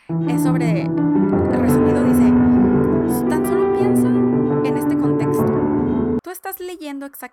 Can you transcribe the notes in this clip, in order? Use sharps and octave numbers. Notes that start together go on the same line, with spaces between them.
E3
D4
E3
E3
E3
D4
G3
F2
B3
D3
B3
E2
E2
E2
G3
D3
E4
B3
G4
G4
G4
B2
G4
G4
D3
D3
D4
D4
D3
D3
D2
D4
E2
A3